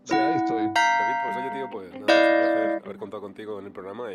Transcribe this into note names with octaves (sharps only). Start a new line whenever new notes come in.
E4 F#5
F5 A#5 G6 B6
E4 D5 D#5 F5 G6